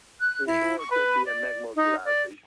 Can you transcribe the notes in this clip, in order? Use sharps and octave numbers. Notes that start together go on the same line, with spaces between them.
F#6
E4
C#6
B4
D5
D#4
D5